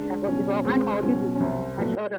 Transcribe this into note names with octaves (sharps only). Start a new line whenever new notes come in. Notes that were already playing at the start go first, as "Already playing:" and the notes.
Already playing: C#2 D4
B2 F#3 C#4
C#2 C4
B2 F#3 C#4
C#4
C2 C4
A#2 F#3 A3 B3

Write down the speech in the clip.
شهبازی واقعا عالی بود. اشعار